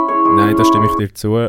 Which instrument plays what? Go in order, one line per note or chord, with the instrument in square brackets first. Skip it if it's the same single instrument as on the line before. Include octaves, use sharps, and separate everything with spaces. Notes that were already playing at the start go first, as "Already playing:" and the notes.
Already playing: [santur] C#4 E4
G#3 C#5
G#3
C#4
E4
G#3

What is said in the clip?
nein, da stimme ich dir zu.